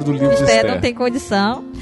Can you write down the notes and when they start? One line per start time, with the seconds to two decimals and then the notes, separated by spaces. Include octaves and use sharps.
0.03 A#4
0.10 A4
0.17 C#5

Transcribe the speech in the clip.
do livro de Esther não tem condição